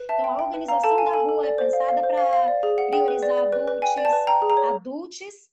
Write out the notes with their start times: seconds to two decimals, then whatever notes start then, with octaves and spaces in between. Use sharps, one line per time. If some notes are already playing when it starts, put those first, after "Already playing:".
Already playing: B4
0.09 E5 A5
0.24 G5
0.39 G5
0.54 B4
0.68 F5 A#5
0.84 A4 A5
0.98 F5 G#5
1.13 A4 G#5
1.29 A4
1.43 D5
1.58 C5
1.73 F5
1.89 F5
2.03 C5
2.18 F5
2.33 F5
2.48 D5
2.63 G#4
2.78 F#5
2.93 G#4 G5
3.08 B4
3.23 D5
3.37 D5
3.52 B4
3.68 B4
3.82 G5 G#5
3.98 D5
4.05 A5
4.13 B4
4.27 G5 A#5
4.42 G#4
4.50 A#5
4.57 C#5